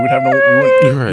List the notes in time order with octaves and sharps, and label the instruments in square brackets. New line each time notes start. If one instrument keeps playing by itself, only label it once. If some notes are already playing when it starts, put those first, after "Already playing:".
Already playing: [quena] F5
C#5
C5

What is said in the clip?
would have no, we wouldn't right.